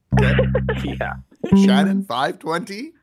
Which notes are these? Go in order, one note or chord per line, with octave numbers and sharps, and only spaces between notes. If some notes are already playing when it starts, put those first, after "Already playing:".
C2
G3